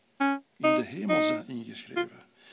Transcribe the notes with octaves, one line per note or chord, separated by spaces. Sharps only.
C#4
D#4
D#4
F4